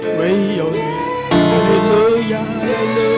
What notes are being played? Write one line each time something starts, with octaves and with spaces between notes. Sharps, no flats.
F3 G#3
A#1 D3 G#3 A3 F4 F5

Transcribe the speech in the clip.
唯有你。哈利路亚，哈利路